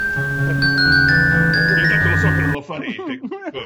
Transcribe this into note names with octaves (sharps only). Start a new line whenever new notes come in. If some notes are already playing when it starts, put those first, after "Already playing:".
Already playing: G#3 G6
C#3
C#3
F#3 G6
F#6
D#2
G6
A1 A6
A1
A1 G#6
A6
D#3
A#6
F#2
D#3